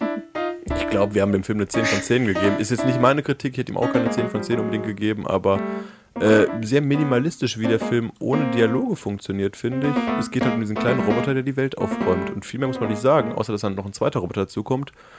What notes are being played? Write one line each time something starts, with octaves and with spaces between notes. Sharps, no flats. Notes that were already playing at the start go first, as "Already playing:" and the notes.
D4 E4
D#4 F4
D4 E4
C#4 D#4
D#4
D4 E4
D4 E4
C#4 D#4
C4 D4
G#3 A#3
F#3 G#3
F3 G3
F#3 G#3
G3 A3
A#3
A3 B3
D4
C#4 D#4
D4 E4
B3 C#4
C4 D4
G#3 A#3
A#3 C4
C4
B3
A#3
A3 B3
G#3 A#3
A3 B3
G3 A3
G3 A3
G#3 A#3
A3
A#3
G3 A3
C4
B3
G#3 A#3
G#3 A#3